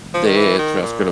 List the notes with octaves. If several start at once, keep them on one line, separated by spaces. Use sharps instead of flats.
F3
D#3
E3
D#3
A#2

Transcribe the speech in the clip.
det tror jag skulle